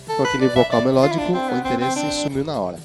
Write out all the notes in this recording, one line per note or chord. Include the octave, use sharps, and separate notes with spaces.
A4
B4
D5
E5
D5
F4
E4
D4
C4
B3
C4
C4
D4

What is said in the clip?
com aquele vocal melódico, o interesse sumiu na hora.